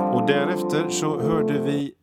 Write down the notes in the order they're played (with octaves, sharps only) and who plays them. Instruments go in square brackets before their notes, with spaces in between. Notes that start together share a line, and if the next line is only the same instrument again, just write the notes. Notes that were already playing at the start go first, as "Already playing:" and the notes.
Already playing: [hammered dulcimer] D3 F3 C4 F4 [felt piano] G3
[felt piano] A3
A3
A3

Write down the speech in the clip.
och därefter så hörde vi